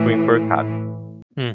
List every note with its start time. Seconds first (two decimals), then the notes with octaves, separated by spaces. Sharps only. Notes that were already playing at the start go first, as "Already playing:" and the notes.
Already playing: A2 E3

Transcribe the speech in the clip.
foi enforcada. Uhum,